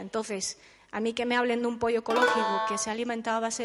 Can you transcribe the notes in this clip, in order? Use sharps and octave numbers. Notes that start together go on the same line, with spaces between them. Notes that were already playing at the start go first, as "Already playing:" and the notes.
G4
E4
B4
A3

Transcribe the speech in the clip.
Entonces, a mí que me hablen de un pollo ecológico que se ha alimentado a base